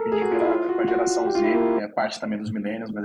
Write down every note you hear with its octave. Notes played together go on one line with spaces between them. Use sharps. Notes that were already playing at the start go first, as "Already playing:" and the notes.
Already playing: A4 A#4
G#4
F#4
F4
E4
F4
F#4
F4
F#4
G4
F4
E4
A#3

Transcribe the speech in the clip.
Que a gente vê na, com a geração Z, é, parte também dos milênios, mas